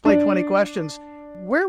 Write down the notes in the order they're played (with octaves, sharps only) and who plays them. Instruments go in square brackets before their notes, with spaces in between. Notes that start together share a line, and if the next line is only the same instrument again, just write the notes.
[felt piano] D4 D5